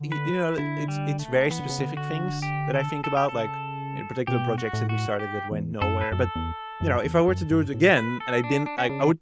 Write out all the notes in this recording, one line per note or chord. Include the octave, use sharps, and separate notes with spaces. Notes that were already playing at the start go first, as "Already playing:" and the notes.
Already playing: D3
B4
D3 E4
G3
A3
E3 B3
D3
C#3
D3
F#4
G4
A4
A4
G4
A4
C#3
B2 G4
F#4
A2
F#4
G4
E2
F#2 A4
B4
F#2 A4
E2
F#2
E2
F#2
G2
A2
B4
A4
D4
D4
C#4
C#3 D4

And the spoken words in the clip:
You know, it's it's very specific things that I think about, like in particular projects that we started that went nowhere. But you know, if I were to do it again and I didn't, I, I would